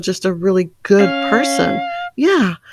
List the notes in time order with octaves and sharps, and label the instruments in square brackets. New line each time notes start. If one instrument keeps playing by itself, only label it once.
[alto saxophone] C#4 [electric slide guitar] F5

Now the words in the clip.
just a really good person. Yeah,